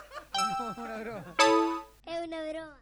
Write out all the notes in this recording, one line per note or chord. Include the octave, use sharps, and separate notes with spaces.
G5 E6
E4 A4 C#5 A5 B5 D#6